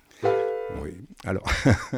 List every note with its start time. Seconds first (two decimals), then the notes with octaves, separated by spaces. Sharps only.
0.23 G4 A4 B4 F5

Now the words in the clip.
Oui, alors